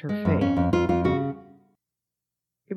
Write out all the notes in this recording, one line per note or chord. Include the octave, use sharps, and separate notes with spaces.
G#3
F#2
F2 C#4
F2
F2 F4
F2 F4
C#3 F#4